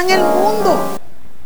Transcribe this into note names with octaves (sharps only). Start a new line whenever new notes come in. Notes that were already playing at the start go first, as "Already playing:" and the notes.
E3 G#3 A#3 C#4 D4
G#1 F#3 G#3 C#4 G4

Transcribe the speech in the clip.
en el mundo?